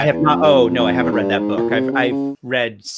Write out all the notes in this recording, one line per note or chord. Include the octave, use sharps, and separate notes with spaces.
E2
F2
G2
F2
F2
E2
G#2
G2
G#2
A#2
A#2
C3
C#3
C#3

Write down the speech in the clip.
I have not. Oh no, I haven't read that book. I've I've read